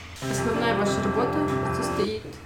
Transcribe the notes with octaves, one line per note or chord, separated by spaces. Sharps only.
C3
F2
D4
G3
C3
F2
D4
G3
C3
F2
D4